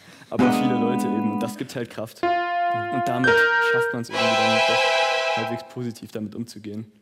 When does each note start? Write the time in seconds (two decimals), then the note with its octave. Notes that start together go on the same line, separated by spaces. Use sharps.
0.39 G#3 A#3 B3 D4 G#4 D#5
2.23 F4
3.24 A#4 G6
4.14 B4 C5 E5 G5 G#5